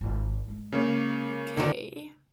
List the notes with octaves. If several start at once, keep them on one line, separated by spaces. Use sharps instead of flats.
G#1 F4
G#3
C#3 A#3 C#5
D3 D#3 D4